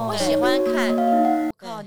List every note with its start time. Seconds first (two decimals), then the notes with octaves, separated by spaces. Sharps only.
0.20 D#4 C#5
0.43 F#4
0.55 C#5
0.66 A#3
0.89 A#3 D#5
0.98 F5
1.07 D#5
1.13 D#4
1.25 F#5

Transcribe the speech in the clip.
我不喜欢看。我靠，对。